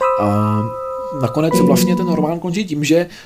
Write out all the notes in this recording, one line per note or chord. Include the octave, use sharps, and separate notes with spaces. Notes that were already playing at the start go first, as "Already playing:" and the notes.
C5 B5 D#6 E6
F3 F#3 A#3 B4 B5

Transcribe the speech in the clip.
uh, nakonec vlastně ten román končí tím, že